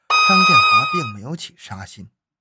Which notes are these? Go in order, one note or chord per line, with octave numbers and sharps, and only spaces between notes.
D#6